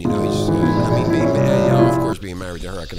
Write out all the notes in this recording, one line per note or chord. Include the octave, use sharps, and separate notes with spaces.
G#2 F4
G#1
G#1
E3
G#2 E4
A#1
A#1
E3 E4
A#2 C#4
C2
C2
F3
F4
A#2 E4